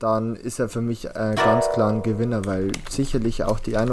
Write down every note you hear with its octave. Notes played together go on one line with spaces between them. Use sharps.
E4 F#4 A#4 B4 D5 E5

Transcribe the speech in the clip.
dann ist er für mich äh, ganz klar ein Gewinner, weil sicherlich auch die eine